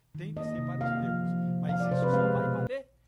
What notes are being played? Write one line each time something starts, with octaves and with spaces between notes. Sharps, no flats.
D#3
A#3 D#5
C3
A#3 F5
F3
F3
C3
F3 F5
D5
C3 C5
B4
G#3 F5
B2